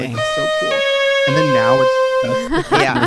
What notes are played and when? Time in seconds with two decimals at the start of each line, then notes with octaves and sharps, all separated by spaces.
0.15 D#5
0.71 C#5
1.28 C5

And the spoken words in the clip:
Like it's so cool. And then now it's just the customer Yeah.